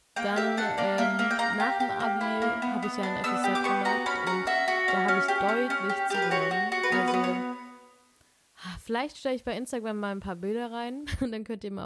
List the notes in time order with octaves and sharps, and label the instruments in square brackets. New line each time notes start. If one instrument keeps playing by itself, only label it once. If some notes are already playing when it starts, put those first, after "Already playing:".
[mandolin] A#3 G5
G4 E5
D4 F#5
A#3 D5
A#3 E5
A#3 E5
G5
A#3 A#5
G4
G4
A#3
E4
A#3
B3
B3
D4
B3 E6
G4
D6
B3 C#6
F#4 A#5
C#4 B5
F#4 A#5
F#4 E5
F#4
C#4
C#4
G4
C#4
C#4
G4
G4 A#4
B4
F#4 C#5
F#4
F#4
B4
B3 A#4
B4
B3
C#5